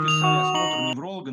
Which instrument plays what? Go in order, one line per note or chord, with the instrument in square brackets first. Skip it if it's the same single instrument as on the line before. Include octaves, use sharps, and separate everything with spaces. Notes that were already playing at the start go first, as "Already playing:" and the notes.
Already playing: [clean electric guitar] D#3
[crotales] F7
[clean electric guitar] F#4
[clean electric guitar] D#4 [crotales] F#7